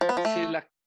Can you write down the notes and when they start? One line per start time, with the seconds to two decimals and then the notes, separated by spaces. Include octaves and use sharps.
0.01 F3
0.09 B3
0.17 F3
0.25 A3